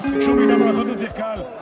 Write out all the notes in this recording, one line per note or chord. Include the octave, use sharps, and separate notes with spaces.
C#4
G#4
C#4
A3
G4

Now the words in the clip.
ביקשו מאיתנו לעשות את זה קל,